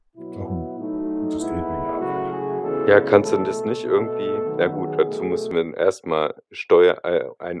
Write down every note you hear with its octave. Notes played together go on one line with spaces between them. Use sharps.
B2 F#3 B3 E4
A2 F#3 A3 D#4
A2 G#3 B3 E4
C#3 F#3 A3 F#4
G#4
C#3 E3 G#3 B3 A4
B2 A3 A4
A4
B2 A3
D#3 F#3 B3
G#4
B2 A3